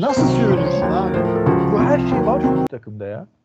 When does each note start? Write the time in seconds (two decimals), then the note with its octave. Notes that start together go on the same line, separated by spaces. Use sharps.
0.09 C5
0.16 C2 C3 D#3 F#3 A#4
0.27 C5
0.38 C5
0.48 C#2 C#3 F3
0.57 C#5
0.65 C5
0.73 C#5
0.81 D#2 D#3 F#3
1.07 A#4
1.14 A2 F3 C5
1.25 A#4
1.35 A4
1.46 C#2 C#3 F3 F#4
1.78 C2 C3 F3
2.11 D#2 D#3 F#3
2.44 C3 D#3 F#3 C4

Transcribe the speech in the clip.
nasıl sürünürsün abi? Bu her şey var çünkü takımda ya.